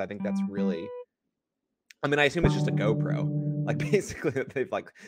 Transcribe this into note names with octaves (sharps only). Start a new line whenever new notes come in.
G3
G3
B4
D3 D#3 F#3 G3